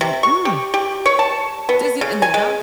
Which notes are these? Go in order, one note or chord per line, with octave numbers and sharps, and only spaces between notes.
C3
C#6
G4
G4
C#5
A5
B3
C#3
G#5
G#3